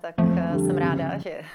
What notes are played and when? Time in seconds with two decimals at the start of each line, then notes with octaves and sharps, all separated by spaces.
0.18 F2 F3 A3
0.50 D3 G3
0.82 C#3 F3